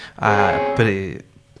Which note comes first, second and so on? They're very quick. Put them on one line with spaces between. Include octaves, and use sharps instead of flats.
C4 G#4 C#5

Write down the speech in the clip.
a pre-